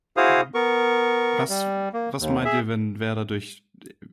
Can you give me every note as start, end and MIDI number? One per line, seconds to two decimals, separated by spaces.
0.17 0.41 64
0.17 0.41 66
0.17 0.41 68
0.17 0.41 72
0.17 0.41 77
0.17 0.41 87
0.54 1.43 59
0.54 1.43 70
0.54 1.43 85
1.49 1.89 55
1.93 2.09 58
2.20 2.44 39
2.45 2.59 68
2.45 2.59 76